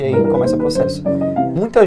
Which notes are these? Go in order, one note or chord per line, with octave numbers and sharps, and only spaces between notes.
G2 E3 A#4
A#4
B4
D#2 C5
D#3
B4
F#2 D3 C5
F#2 C#3 E3 D5
D#5
C3 E3 F5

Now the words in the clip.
e aí começa o processo. Muita